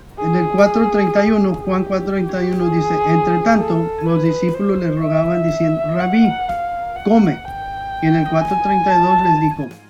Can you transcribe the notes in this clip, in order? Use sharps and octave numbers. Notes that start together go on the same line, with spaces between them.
G#4
G4
G#4
A4
B4
C5
E5
F#5
F5
F#5
G5
G#5
A5